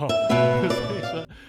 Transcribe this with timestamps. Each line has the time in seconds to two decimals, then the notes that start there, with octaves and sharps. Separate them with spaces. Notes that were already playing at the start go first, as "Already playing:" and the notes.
0.09 E5
0.29 B2 B3 E5
0.70 D5
1.03 F5